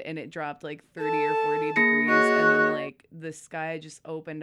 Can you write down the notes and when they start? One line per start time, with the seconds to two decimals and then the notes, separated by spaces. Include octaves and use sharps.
1.00 A4 A5
1.76 A#3 G#4 A#6 C#7
2.08 F#4 G#4 C#5 D#5 F#6